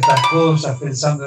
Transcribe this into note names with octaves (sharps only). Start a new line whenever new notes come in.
A#5
G6
B5
D6